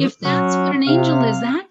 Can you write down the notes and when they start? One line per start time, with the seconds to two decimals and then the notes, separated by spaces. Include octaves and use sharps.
0.25 F#3 C#4
0.87 C3 F5